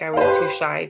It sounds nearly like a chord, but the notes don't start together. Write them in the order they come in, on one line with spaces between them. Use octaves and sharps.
F5 C5 B4 G4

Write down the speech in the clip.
I was too shy